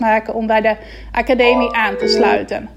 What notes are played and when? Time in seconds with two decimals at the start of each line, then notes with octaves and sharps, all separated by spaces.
1.42 C5 D5 E5 F#5 A5 B5
1.54 F5 D6
1.84 B4
2.00 A3 F#4 G#4 A#4
2.14 A#3 G#4 E5